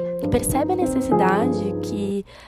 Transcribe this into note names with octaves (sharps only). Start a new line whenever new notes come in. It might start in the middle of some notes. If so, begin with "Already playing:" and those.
Already playing: F3 C5
G2
D#4
C4
F3 G#4
G2
D#4